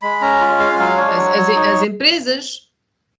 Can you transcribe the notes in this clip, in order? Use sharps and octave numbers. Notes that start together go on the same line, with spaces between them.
G#3 B5
C#4 A#5
F4
G#3 F5
F#3 F5
D4 C#5
F#3
F#3
D#4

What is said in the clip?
As, as, as empresas